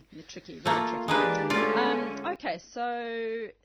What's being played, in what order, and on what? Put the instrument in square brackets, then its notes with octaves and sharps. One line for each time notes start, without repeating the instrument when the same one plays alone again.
[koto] A3 A#3 [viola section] F4
[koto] G#3 A#3 B4 [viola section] D4 G4
[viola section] D3 A3 C#4 [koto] F4 D5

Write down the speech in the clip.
Tricky. You're tricky, very tricky. Um, okay, so